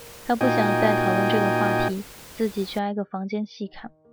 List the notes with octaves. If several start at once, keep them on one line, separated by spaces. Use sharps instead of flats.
A#2 D#4 F#4 D#5 G5 G#5